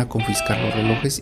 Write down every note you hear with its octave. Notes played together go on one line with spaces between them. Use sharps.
G4
E5
F3 C#4
F#4 F5
C#3 A3